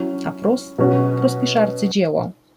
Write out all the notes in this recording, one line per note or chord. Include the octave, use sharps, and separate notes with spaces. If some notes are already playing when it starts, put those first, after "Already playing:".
Already playing: F#3 C#4 E4
B2 F#3 C#4 F#4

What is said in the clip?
A Prus? Prus pisze arcydzieło,